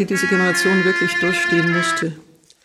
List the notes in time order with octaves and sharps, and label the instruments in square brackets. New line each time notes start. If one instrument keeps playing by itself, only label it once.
[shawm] C#4
C#4
F4
F4
E4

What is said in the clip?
die diese Generation wirklich durchstehen musste.